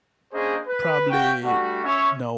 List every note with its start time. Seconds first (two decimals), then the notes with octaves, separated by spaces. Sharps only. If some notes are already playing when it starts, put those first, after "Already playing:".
0.33 A#3 C#4 D4 G#4 C5 D#5
0.67 B4
1.10 F#4 C#5 F5 G5
1.43 G3 A3 D4 F#4
1.84 C#4 C#5 E5